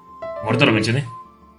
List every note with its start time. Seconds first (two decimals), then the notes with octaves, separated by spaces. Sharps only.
0.22 E5
0.36 D5
0.50 B3 A4 C#5
0.60 D4
0.70 E4 C#5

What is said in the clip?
Ahorita lo mencioné.